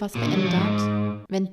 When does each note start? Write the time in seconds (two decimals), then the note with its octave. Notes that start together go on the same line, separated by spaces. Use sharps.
0.15 A#2
0.25 D3
0.35 F#3
0.45 F3
0.56 G#2